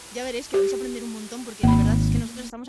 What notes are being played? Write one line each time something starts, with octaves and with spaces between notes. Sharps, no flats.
G4
G#1 A#3 B5